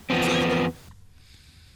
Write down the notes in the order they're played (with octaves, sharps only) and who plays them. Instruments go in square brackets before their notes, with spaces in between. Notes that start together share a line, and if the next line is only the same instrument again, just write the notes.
[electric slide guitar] E2 F3 B3 C4